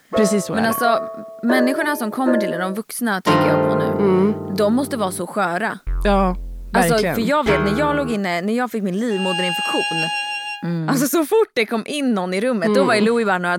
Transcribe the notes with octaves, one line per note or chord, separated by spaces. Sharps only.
D#4 G4 A#4 C5 D5 E5
C#6
A4 E5
E4 F#4 G#4 D5 D#5 A#5
D#4 A5
D#4 E4 F#4 C5 D5 D#5
G2 D#3 A3 F4 C5 A#5
F1
D2 D#3 E3 G#4
G#5 F7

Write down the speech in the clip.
Precis så Men är alltså människorna som kommer till er, de vuxna tänker jag på nu. det. Mm. De måste vara så sköra. Ja, Alltså, verkligen. för jag vet när jag låg inne, när jag fick min livmoderinfektion. Alltså så fort det kom in någon i rummet, då var ju Louis bara några